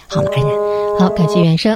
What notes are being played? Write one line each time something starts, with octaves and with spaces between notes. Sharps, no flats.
G3
G#3
A3
G#3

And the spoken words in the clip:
好了，安然，好，感谢袁生。